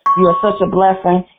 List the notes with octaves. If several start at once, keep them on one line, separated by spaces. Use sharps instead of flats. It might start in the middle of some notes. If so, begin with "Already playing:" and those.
C#6